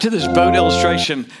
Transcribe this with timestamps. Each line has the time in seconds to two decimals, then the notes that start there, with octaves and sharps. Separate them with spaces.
0.19 F2 F3 F5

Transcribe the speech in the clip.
to this boat illustration,